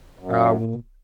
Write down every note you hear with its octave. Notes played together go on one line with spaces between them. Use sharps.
F#2